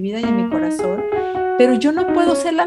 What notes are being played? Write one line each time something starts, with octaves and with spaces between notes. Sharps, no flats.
A#3
D#4
G#4
G#4
G#4
F#4
F#4
F#4
D#4
C#4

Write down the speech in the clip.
vida y en mi corazón, pero yo no puedo ser la